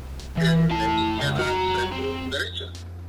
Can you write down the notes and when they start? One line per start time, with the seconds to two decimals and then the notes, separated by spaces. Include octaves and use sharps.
0.37 E3
0.71 E4 A5
1.19 C#2 D#3
1.39 F#4 A#5
1.92 C4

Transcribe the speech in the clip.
eh, izquierda, centro, derecha.